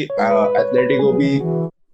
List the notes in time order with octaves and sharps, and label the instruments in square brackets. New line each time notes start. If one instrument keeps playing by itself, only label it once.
[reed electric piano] C#5
[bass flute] G#3 [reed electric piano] B4
[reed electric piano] B4
B4
C#5
B4
[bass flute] G#3 [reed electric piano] G#4
[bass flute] F#3
E3
C#3
[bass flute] E3 [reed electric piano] F#4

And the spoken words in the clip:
Atletico भी